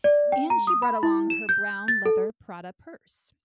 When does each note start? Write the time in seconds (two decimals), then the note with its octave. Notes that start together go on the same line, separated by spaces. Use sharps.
0.04 D5
0.32 G5
0.50 A#5
0.67 D#6
0.82 B5
1.03 E4
1.30 E7
1.49 G6
1.88 A6
2.06 A4